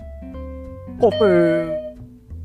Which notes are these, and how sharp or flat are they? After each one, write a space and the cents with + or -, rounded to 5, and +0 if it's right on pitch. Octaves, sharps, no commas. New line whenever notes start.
D#5 -15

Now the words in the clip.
Coughing,